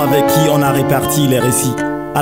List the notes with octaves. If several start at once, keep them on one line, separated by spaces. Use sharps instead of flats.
C#5 G#5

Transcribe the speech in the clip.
avec qui on a réparti les récits. À